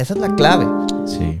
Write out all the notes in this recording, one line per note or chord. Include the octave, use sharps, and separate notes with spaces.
G4
G#3
F4
D4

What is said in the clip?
esa es la clave. Sí.